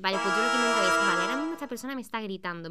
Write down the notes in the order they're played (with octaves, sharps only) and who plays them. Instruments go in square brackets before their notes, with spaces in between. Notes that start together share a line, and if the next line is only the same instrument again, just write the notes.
[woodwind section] E3 A#3 E4 [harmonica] A#4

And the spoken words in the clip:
Vale, pues yo lo que intento es, vale, ahora mismo esta persona me está gritando.